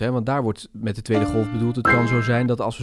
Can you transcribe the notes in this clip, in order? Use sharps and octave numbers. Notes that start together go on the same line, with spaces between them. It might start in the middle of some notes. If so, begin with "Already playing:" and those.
D4 D5 F5
E3 G#3 G#4 E6 G6 C7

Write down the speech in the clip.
Hè? Want daar wordt met de tweede golf bedoeld, het kan zo zijn dat als we